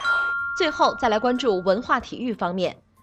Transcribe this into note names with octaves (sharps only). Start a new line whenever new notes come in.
C#6 F6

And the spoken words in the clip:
最后，再来关注文化体育方面。